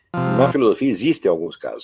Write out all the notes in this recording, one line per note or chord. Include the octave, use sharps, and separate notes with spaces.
C3 F3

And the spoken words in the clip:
Na filosofia existem alguns casos.